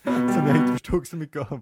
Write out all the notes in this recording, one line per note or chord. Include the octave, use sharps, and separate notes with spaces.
B2
G3
B2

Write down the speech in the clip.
som jag inte förstod så mycket av.